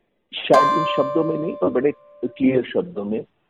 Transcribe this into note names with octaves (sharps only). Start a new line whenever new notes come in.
C5 D5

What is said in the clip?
शायद इन शब्दों में नहीं पर बड़े क्लियर शब्दों में,